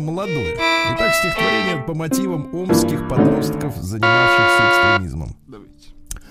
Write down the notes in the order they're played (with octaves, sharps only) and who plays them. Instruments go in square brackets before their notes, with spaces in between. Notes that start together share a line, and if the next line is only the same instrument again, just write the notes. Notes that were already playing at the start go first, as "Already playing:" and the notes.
[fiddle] A#4
E4 D6
E5
A3 G4
[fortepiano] C4
G2 E3 F3 A#3
G#1 D2 D3 C4 C#4 D#4
[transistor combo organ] F4 C#5 F5 B5